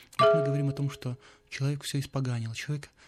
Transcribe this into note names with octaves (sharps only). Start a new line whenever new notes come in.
G#4 E5 D6